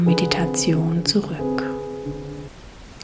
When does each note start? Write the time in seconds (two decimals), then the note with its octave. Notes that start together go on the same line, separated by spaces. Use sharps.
0.06 D3 G#4 B4
0.41 C4
0.74 D3
1.06 D3
1.39 C4 G#4 B4
1.73 C4
2.05 D3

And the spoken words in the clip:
Meditation zurück.